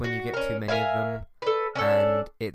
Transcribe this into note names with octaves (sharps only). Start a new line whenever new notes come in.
F#4
C#4 A#4
A#4 E5 F5 G#5
A4 B4
C#4 D4 A4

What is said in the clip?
when you get too many of them, and it